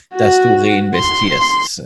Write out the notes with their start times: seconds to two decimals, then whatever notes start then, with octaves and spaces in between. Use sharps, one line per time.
0.14 F#4
0.95 C6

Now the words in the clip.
dass du reinvestierst.